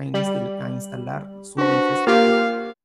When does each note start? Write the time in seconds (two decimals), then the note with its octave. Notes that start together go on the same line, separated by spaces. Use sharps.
0.14 G3 F#7
1.58 D4 F#4 C5
2.07 A#3 F4 G4 A#4 F5